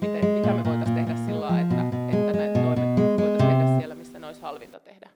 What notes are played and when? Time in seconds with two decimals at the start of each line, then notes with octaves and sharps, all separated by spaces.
0.02 G#3
0.22 G#3
0.43 A#2
0.65 A#2
0.86 A#2
1.07 A#2
1.28 G#3
1.49 F3
1.70 B2
1.92 B2
2.13 G#3
2.34 G#3
2.55 B2
2.76 B2
2.97 G#3
3.18 G#3
3.39 C3